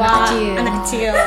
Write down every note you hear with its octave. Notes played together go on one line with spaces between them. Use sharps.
F#3 F4 C#6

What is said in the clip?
anak kecil. anak kecil,